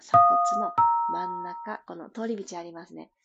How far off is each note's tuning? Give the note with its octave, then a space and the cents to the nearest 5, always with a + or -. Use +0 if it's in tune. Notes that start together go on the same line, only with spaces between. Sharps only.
F5 +0 D#6 -10
A#5 +0 E6 -10